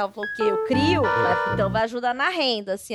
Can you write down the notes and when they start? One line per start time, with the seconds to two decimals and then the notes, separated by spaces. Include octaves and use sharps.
0.23 G#6
0.40 A4
0.73 A1 G2 A5
1.04 A#4 B4 D5 B5
1.53 B1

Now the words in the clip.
Ela falou o quê? Eu crio? Mas então vai ajudar na renda, assim.